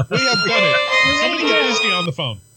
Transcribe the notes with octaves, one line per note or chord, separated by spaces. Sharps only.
F6
C5 D5
D#5 C6
A3 A#4
D#6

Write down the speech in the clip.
We have done it. We're ready Somebody to get go. Disney on the phone.